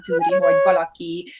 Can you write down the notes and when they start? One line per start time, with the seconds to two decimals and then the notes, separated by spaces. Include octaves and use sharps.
0.10 B4
0.20 G#5
0.31 C#5
0.41 C#5